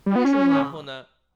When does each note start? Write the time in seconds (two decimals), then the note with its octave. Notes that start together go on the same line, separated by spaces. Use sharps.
0.06 G3
0.16 B3
0.25 C#4